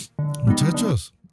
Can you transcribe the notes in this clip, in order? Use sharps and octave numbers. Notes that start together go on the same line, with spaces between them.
D3
G3 B3 D#4
D3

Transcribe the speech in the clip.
muchachos,